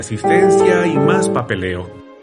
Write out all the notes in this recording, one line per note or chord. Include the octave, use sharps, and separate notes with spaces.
A2 G3 G4
G4
A4
A2 G3 A4
A4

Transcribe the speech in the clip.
asistencia y más papeleo.